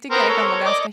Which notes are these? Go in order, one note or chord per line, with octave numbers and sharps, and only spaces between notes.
B3 C4 A#4
A4 C#5
C#5
D5 D#5